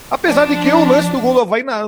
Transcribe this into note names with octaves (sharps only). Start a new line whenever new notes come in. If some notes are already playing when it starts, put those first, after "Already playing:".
F3 D4